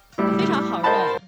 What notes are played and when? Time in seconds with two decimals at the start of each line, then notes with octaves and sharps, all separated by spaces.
0.18 A2 G3 E4
0.83 A#4 C5 D#5 F#5 A5 B5